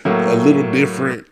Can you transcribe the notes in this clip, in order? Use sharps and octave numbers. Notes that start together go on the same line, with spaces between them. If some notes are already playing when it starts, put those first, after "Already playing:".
A2 F#3 A#3